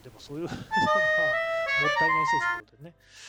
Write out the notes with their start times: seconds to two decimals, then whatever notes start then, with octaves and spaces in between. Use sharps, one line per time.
0.72 A5
0.86 D#5
1.33 E5
1.67 C#5
1.84 D5
1.96 A#5
2.08 C6
2.27 A#5
2.41 F4